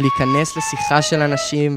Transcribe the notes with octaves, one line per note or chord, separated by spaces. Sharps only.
C#6
A5
G#5
D#5
D#5
E5